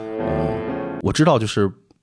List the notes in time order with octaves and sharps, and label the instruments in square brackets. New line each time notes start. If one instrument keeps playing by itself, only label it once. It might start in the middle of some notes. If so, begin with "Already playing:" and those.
Already playing: [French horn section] A2
[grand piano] E2 C3 F3 A3
E2 C#3 F3 A3 C#4